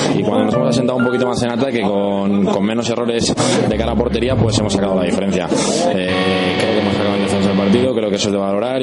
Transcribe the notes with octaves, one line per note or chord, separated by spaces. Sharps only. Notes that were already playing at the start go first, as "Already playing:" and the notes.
A#2 D#3 G#3
A#3 C4 F#5
C3 D#3 A#3 D5
G4 F6
B2
C#2
G1 A2
G3
G2 F#4